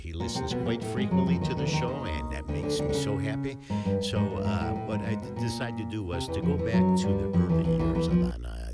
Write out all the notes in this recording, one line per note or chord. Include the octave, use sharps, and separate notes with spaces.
A#2 A#3
C3 C4
B2 B3
B3
A#2 A#3
A2 A3
G#2 G#3
F#2 F#3
F2 F3
D#2 D#3
D2 D3
E3
D#2 D#3
D#2 D#3
D2 D3
D2 D3
D2 D3
D3
C#3
G#2
G2
G#2
G2
G#2
A2
A2
G#2
G#2
B2
A#2
C3
E2 E3
F2 F3
E2 E3
F#2 F#3
G2 G3
F2 F3
E2 E3
E2 E3
E2 E3
E2 E3
F3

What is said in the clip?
he listens quite frequently to the show, and that makes me so happy. So, uh, what I d- decided to do was to go back to the early years of Anna.